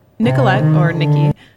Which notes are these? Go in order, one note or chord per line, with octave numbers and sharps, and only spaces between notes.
C3
D#3
D3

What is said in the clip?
Nicolette, or Nikki,